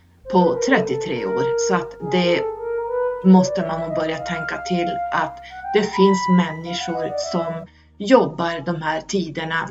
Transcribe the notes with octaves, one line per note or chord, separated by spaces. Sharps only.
C5
B4
A#4
A4
A4
A#4
G#4
A#4
A4
A#4
B4
C#5
D5
E5
E5
D#5
D#5
F5
F#5
G5
A#5
B5
F5
F#5
D#5
D5
E5